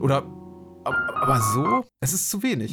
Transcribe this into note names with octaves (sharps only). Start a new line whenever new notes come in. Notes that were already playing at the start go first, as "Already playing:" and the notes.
Already playing: F2 D#3 F#3
F6
D#6
C#6
C6